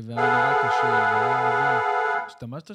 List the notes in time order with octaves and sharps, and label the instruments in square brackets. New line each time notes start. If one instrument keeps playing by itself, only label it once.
[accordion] G#4 A4 B4 F5 F#5